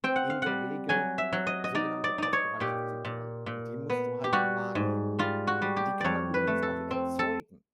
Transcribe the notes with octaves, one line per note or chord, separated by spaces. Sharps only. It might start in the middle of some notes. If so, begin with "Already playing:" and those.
C4 G5
F#5
F5
G3 F#5
F#3 G#5
E5
F#3
D#5
D#5
D#4 D5
D5
D#4 D5
C#5
A#2 G4
A#2
A#2
B3
G4
G3 F#4
G#2
G3 F4
F#4
G3
G4
F2 C#5 D5
B4
A3
A4
C4
A4